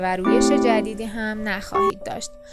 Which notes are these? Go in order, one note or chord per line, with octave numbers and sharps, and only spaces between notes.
A3 C4 E4 G4 D6
G4 C#6